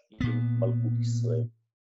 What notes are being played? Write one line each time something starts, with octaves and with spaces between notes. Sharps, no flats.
A#2 B3